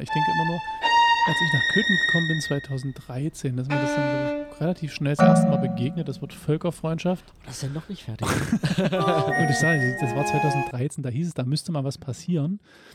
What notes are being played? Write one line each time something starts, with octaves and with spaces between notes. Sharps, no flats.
A5
A#5
A#6
D4
E3 F#3 A3 C#5 F5 F#5
E4 G4 D5 D6
A#3 B3 F#5 A#6
G3
G#3 F4 G#5
G#5
F4 C#5